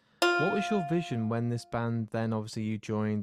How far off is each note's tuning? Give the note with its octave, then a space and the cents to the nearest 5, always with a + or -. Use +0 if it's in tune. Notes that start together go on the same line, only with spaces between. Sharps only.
F4 +0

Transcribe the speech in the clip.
what was your vision when this band then obviously you joined?